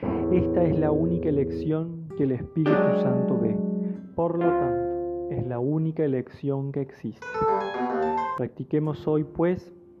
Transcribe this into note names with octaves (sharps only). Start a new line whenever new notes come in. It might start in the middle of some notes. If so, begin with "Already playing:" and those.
E2 A2
F#3 G#3 D4 G4
D2 F4 C5
B4
A4
G2
G#5
B2
D#2
A5
C5